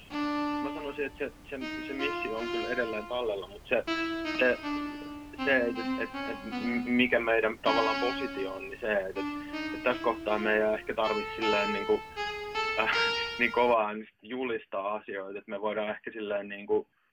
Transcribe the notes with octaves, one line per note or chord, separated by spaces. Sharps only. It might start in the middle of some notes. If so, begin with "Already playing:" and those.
D4
D#4
F4
F4
E4
D#4
D4
C4
C4
C#4
B3
C#4
D4
D#4
E4
F4
A4
A4
G#4
A4
A#4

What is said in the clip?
mä sanoisin, että se, se, se missio on kyllä edelleen tallella, mutta se, se, se että et, et, mikä meidän tavallaan positio on, niin se, että että tässä kohtaa me ei ehkä tarvitse silleen niin, kuin, äh, niin kovaa julistaa asioita, että me voidaan ehkä silleen niin kuin,